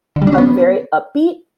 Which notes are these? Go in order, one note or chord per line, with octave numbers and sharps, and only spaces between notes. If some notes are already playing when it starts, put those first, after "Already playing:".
D3
G3
D4
C#4
B3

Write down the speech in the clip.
a very upbeat